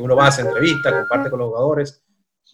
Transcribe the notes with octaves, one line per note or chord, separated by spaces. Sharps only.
D#4 G6
G#6
G4 A#4 C#5 G6
F6
D#4
G4 A#4 C#5
C#4